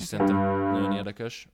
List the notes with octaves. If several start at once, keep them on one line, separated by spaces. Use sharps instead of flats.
G2